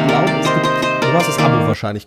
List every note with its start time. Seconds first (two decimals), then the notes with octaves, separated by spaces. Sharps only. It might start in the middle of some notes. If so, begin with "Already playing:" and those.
Already playing: C3 D#3 A#3 F5
0.09 A#4 D5
0.27 D5 F5
0.45 C5 D#5
0.64 C5 D#5
0.82 C5 D#5
1.02 A#4 D5
1.20 D5 F5
1.38 D#3 A#3 D5 F5